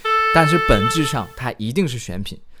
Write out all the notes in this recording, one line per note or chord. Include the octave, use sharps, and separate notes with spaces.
A4